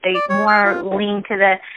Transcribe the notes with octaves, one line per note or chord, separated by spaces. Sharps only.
D5
C#5
F6
F4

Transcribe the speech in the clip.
They more lean to the